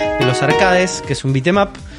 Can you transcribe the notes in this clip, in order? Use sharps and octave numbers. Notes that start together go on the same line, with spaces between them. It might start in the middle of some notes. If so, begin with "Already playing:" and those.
Already playing: D#4 G#4
F#4
A#4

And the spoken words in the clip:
de los arcades, que es un beat'em up,